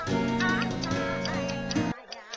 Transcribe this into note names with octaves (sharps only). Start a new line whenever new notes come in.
C3 F#3 A#3 C#4
D#4 F#4
D#4 F#4
C4 D#4
C3 F#3 A#3 C#4
D#4
C#4
A#2 F3 A#3 C4 D#4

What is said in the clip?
啊，哎呀，